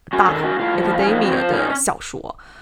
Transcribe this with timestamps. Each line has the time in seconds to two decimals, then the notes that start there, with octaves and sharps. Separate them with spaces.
0.13 C#4 F#4
0.28 D#3 A4
0.44 C#4 F#4
0.59 A2 F4
0.75 F3
0.91 A2
0.99 C#4
1.06 F3 D#4
1.22 C4 F#4
1.33 C#5
1.37 F3 C5
1.53 C#4 D#4
1.69 C#4